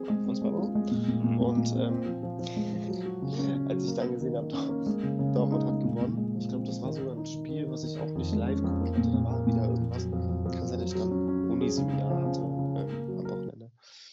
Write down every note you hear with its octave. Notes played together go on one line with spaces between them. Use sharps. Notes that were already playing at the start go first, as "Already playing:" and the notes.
Already playing: C4 G#4
G#3
C4
G#3
F4
G#3
A#2
A#2
A#2
A#2
A#2
C4
C4
F3
F3
F3
G#3
F3
F#3
F#4
C#3
C#4
C#4
F#3
A#3
A#3
D#3
D#3
C#4
A#3
G#3
C#3
C#3
G#3
D#4
G#3
A#2
A#2
G#3
F3
C4
F3
D#3
D#3
D#4
D#3
D#3
D#3
D#3
D#3
F2
G#3
C#4
F2
A#3
A#2
A#2
A#3
A#2
A#3
F2
F#3
F2
F2
F2
F2
F#3
F#3
C#4
C#4
F#3
G#4
C#3
C#3
F3
C#3
F3
C#3
A#4
A#3
F#3
A#4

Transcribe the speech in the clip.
vor zwei Wochen. Mhm. Und ähm, als ich dann gesehen habe, Dortmund hat gewonnen, ich glaube, das war sogar ein Spiel, was ich auch nicht live gucken konnte. Da war wieder irgendwas. Kann sein, dass ich dann Uniseminar hatte ähm, am Wochenende.